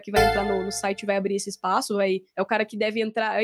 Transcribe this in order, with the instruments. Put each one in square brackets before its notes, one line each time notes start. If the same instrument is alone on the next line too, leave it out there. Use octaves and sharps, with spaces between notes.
[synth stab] A1 A4 F5 F#5 A6 C7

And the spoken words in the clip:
que vai entrar no, no site e vai abrir esse espaço, vai, é o cara que deve entrar.